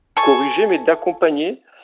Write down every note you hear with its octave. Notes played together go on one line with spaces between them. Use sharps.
A4 G#5 C#6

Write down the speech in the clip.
corriger, mais d'accompagner